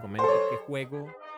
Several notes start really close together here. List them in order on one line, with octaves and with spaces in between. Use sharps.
C5 A4 C#5